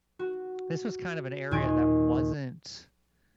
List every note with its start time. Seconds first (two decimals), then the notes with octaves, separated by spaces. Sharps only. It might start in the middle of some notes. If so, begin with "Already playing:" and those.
0.19 F#4
1.51 D#2 A#2 G#5 G#6 D7